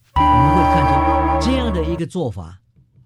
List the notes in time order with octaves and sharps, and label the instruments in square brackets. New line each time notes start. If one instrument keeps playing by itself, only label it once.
[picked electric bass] D2 D4 [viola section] D#3 E4 C#5 [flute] G5 [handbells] B5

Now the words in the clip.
我们会看说。这样的一个做法，